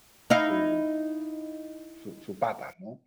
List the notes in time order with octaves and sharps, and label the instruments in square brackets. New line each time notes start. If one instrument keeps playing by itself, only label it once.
[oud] D#4 E4 F5